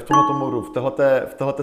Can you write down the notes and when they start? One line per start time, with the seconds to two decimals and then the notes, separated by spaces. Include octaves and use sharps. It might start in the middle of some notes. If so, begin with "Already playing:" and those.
0.11 D#4 C#6